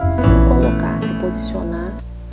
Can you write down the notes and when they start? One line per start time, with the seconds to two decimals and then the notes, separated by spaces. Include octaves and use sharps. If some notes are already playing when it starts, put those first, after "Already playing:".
Already playing: C#4 E4
0.18 B3
0.23 E3 C#4
0.63 A3
1.02 A3